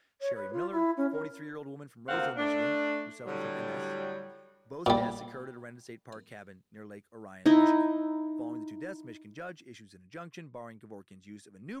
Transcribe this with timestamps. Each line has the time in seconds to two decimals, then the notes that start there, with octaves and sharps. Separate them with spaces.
0.20 C#5
0.35 B4
0.52 F4
0.71 E4
0.97 C#4
1.12 A#4
2.08 D2 C3 A#3 C4 F5 F#5
2.37 A3 D4
3.25 A2 D3 F#3 G3
4.86 A#2 G3
7.46 D#4 E4 D#5